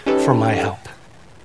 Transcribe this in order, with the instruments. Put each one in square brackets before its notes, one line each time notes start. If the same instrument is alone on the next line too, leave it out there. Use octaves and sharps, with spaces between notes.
[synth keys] C#4 D#4 G4 A4 B4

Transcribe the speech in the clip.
for my help?